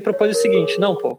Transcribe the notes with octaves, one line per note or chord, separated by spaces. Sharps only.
C#5
A#4
G#4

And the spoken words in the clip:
propôs o seguinte: não, pô,